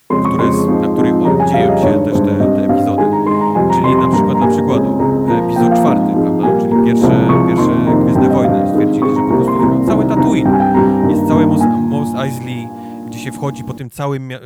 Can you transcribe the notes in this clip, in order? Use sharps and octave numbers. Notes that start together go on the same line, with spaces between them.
F2 C#3 G#3 C4 C6
C#6
F2 C#3 G#3 C4 C6
G#2 F3 G#3 C4
G#2 F3 G#3 C4
F2 C#3 G3 A#5
G#5
F2 C#3 G3 F5
D#5
G2 D#3 G#3 C#5
G2 D#3 G#3 C5
G2 G3 C4 D#5
G2 G3 C4 F5
G#2 D#3 G#3 G#5
A#5
G#2 D#3 G#3 C6
A#5
F2 C3 G3 G#5
A#5
F2 C3 G3 C6
C6
G2 G3 A#3 A#5
A#5
G2 G3 A#3 G#5
C#2 C#3 G#3 C4
C#2 C#3 G#3 C4 A#5
A#2 F3 A#3 A#5
A#2 F3 A#3 G5
F5
G#2 F3 G#3 C4
G#2 F3 G#3 C4
A#2 G3 A#3 G#5
A#2 G3 A#3 A#5
C2 C3 F3 G#3
C2 C3 F3 G#3 C#6
F2 C3 D#3 A#3 C6
F2 C3 D#3 A#3 A#5
G2 G3 C4 G5
D#5
G2 G3 C4 F5
G#2 D#3 G#3 C4
G#2 D#3 G#3 C4 C#6
A#5
C2 C3 G3 A#3 A#5
C6
C2 C3 G3 A#3 A#5
C2 C3 D#3
C2 C3 D#3 A#5
G2 G3 C4 G5
G#5
G5
G2 G3 C4 A#5
G2 D#3 A#3
G2 D#3 A#3
A#2 G#5